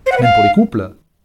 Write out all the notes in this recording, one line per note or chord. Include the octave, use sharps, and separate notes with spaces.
C5
F#5
B4
F5